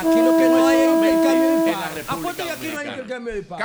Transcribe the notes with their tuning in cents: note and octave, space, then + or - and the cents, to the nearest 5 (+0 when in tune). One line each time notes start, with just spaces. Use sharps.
E4 -15